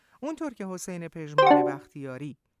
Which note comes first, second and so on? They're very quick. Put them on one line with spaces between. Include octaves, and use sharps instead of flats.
C5 G4 F#4 D4